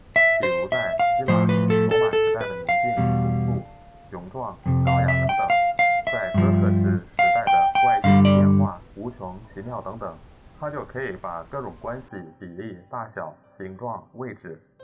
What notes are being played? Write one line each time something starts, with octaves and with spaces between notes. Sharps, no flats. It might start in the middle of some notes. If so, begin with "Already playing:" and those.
E5
C5
E5
F5
A2 F3 C5
B4
A4
A4
A4
B4
F5
E2 B2 G3
F2 C3
F5
E5
G5
F5
F5
E5
G2 F3
F5
G5
G5
G2 D3 G3 F5
D5